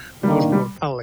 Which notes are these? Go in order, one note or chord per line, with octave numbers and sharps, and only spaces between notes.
D#3 G3 A#3 D4
G3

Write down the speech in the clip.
no és normal.